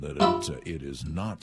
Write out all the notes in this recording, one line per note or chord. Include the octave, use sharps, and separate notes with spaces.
G2 F4 E5 B5